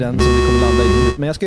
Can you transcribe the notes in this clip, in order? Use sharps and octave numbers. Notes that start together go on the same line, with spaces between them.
C#2 F#4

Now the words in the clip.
den Mm. som det kommer landa i till Mm. slut. Men jag ska